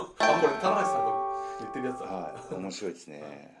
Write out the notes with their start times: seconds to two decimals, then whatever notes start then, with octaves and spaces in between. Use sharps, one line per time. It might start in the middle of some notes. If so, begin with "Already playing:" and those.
0.20 A3 G5
0.66 G4 C#5